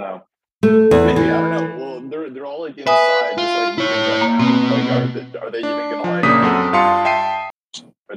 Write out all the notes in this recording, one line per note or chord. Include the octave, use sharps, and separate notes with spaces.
A3
E2
E3
B4 E5 G#5 D#6
F4
E4 C#5
A#3
B2 C4
D4
F3
A#1 C#3 A#3 D4 D#6 B6
F#2 C4 A4 F#5
G2 F4 F5 A5 C6 C#7
E5 G5 A5 C7 D#7